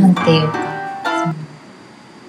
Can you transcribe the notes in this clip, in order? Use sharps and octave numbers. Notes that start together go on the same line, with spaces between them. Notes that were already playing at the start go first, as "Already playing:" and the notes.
F#2 A#2 D6
D4 F#4 G4
E4 F5 A5